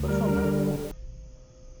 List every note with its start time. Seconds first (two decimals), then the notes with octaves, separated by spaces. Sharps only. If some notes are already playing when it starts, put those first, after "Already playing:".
Already playing: D2
0.08 G3 A#4
0.44 D3